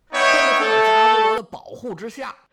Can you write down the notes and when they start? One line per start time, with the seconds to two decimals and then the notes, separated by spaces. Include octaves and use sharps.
0.12 B3 D#4 C#5 E5 G5
0.59 A3 A4